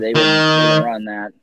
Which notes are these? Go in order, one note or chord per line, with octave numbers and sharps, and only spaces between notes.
D#3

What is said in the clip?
They've been they've been running that.